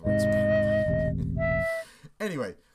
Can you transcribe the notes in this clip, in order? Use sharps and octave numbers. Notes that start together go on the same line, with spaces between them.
E1 G#2 C3 D#5
E1 A1 C3
E5